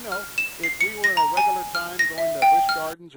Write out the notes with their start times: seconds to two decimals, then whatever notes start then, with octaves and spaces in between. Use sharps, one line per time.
0.12 F6
0.38 E7
0.64 C7
0.81 C#7
1.04 A#6
1.17 A#5
1.37 G#5
1.75 F6
1.99 A#6
2.18 E5
2.42 G5
2.69 F6